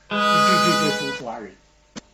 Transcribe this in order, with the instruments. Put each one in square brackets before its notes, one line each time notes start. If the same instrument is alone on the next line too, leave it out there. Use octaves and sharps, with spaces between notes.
[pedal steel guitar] G#3 [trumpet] B4